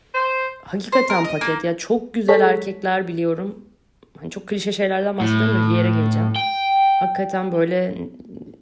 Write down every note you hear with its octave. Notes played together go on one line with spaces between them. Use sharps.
C5
C5
A#4
D#5
A#3
G#3 G#4 A4 C#5 B6
A2
G5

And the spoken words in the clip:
hakikaten paket. Ya çok güzel erkekler biliyorum. Hani çok klişe şeylerden bahsediyorum da bir yere geleceğim. Hakikaten böyle